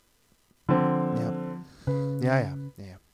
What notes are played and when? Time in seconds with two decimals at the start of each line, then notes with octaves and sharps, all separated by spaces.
0.69 D3 F3 C4
1.87 C#3 B4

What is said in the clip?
Ja. Ja, ja. ja, ja.